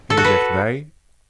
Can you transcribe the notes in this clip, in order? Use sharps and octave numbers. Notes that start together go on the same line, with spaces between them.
A4
F#4
B4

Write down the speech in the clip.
En je zegt wij,